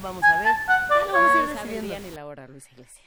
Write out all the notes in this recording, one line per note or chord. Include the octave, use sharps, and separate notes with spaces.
G#5
A5
F#5
D5
C#5